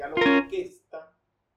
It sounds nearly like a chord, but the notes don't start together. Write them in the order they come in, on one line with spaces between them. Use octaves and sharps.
F4 A#4 C#4